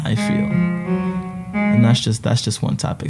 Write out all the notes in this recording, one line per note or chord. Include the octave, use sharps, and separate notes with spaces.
G#3
F3
F#3
G#3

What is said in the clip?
I feel, and that's just that's just one topic.